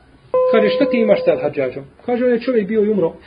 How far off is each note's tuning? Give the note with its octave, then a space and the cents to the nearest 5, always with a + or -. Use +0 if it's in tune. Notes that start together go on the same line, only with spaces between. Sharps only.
C5 -45